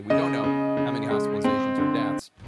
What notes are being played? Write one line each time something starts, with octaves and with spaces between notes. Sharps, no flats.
C#3 D#5
C#3
C#3
G#3
C4
D3